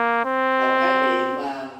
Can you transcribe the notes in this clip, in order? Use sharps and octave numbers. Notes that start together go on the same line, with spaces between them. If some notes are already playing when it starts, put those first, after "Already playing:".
Already playing: A#3
C4